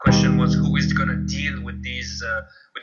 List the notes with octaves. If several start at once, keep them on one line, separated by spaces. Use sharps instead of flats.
D#2 B2 D#3 G3